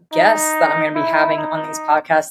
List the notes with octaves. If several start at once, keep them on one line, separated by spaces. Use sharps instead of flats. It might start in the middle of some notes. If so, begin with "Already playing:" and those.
D#4
E4
D#4